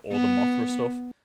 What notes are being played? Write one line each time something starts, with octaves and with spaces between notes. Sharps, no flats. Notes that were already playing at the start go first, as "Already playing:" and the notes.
B3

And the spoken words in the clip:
all the Mothra stuff.